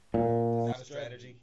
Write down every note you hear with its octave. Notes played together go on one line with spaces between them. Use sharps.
A#2